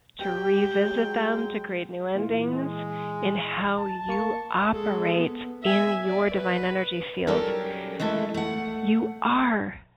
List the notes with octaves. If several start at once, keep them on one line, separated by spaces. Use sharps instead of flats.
G4 G5
F#3 G#3
A#2 E3 F4
G#3
A5
A#3 C#6 C#7
G#3 A4
B3
E5 G#5
D5
B4
F#3 G3 C#4 G4 A4 A#4
G#3 A3 E4 A4
A3 F#5